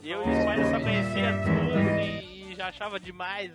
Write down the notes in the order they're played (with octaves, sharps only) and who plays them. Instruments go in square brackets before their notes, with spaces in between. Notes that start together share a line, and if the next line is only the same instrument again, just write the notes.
[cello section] D#2 C#3 E3 G3 D#5
D#2 C#3 G3
A#2 G3 E5
G2 G3
E2 D#3 G#3
G#2 E3 G3 D#5